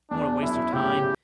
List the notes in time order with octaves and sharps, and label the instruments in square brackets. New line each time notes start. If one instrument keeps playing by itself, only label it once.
[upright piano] E2 [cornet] D4
[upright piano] F#2 [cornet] E4
[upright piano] A2 C#3 [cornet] G4